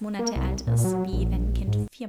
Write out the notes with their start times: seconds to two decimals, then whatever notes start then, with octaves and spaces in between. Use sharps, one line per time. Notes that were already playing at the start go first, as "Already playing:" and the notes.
0.19 A#3
0.36 C2
0.67 A#2
0.84 F#3
1.13 A#1
1.67 G#2